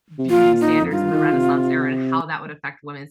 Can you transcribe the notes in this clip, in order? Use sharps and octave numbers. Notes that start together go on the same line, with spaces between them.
C3
A#2 F4
D#4
F2
G2 F4
D#3
C3